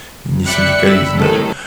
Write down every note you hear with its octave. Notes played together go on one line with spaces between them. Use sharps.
D5 E5 G5 B5 F#6 C#7
B5 E6
A2 C3 D#3 F#3 G#4 A4